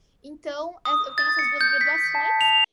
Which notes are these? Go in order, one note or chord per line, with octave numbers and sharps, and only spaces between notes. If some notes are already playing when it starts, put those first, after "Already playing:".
D#6
A6
C#7
G6
B6
A5
F7